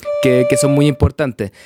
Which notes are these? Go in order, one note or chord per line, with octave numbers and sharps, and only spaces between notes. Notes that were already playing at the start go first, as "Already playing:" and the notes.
D5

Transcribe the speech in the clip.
que, son muy importantes.